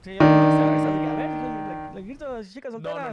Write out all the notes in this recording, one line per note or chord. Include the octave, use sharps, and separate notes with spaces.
D#3 D4